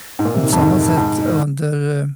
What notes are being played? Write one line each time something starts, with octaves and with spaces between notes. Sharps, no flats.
G#2
A#2
C3
D#3
F2
G#2
G#2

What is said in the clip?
Och på samma sätt under eh,